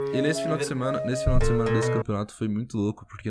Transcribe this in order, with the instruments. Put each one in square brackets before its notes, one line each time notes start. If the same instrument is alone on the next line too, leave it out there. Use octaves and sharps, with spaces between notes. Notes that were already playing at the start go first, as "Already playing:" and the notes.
Already playing: [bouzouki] C#3
[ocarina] D#5
E5
D#5
D#5
[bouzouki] A#2 [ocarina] A4
[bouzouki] A#2
B2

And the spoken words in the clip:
E nesse final de semana, nesse final de semana desse campeonato foi muito louco, porque